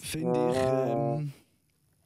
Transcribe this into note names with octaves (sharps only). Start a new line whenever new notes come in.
B2
C3
A#2